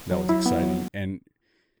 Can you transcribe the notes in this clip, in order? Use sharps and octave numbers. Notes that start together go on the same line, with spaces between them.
F#3
E4
B3
F#3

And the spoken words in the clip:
That was exciting, and